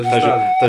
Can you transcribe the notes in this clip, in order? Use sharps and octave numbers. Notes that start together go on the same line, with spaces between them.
F#5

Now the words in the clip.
desajustado? jo- tá